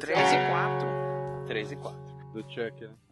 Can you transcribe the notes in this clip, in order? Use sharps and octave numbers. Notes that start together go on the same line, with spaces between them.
C#3 F#3 C#4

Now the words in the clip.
3 É e filme- 4. 3 e 4. Do Chuck, né?